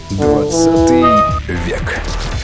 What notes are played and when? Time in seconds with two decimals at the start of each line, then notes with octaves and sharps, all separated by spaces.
0.19 D3
0.50 E3
1.03 D#5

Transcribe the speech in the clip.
20 век.